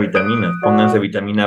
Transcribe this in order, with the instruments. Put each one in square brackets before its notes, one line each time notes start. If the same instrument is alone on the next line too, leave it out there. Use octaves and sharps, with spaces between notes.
[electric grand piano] D#6 F#6 D7
[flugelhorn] F#4 [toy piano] D5